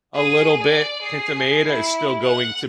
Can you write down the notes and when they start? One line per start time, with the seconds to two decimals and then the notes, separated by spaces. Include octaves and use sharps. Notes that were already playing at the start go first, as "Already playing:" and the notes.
0.14 G#4 D#7
0.63 D5
1.02 G#4 C7
1.67 E4
2.23 F#5